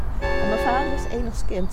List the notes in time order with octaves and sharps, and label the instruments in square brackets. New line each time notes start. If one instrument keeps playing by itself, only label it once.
[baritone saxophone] F2 [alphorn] G4 [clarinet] C#5 [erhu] A5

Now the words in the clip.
En mijn vader is enigskind.